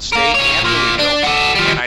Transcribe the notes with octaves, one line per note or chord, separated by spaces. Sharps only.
A#4 F5
A#2 C#5
F3 A#3
D4
F#4 A4
F3 G3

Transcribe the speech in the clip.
State and Louisville. And I